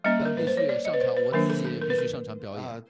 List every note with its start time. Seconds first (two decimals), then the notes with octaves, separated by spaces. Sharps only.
0.04 G3 A#3 C#4 D#5
0.25 A#4
0.37 B4
0.47 C5
0.57 C#5
0.69 D5
0.85 D#5
0.93 B4
1.01 C5
1.17 B4
1.32 D#3 F#3 A#3 D4 A#4
1.50 A4
1.65 A4
1.81 A#4
1.90 B4
1.98 A#4